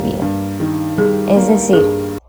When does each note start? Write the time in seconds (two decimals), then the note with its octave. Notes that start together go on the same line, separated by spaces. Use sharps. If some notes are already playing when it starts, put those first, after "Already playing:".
Already playing: G3 A#3
0.22 G2
0.60 D#3
0.98 G3 G#4
1.36 A#3
1.73 G2 G#4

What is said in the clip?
vida. Es decir,